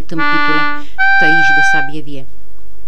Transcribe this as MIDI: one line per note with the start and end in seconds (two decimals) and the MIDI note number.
0.18 0.81 62
0.99 1.86 79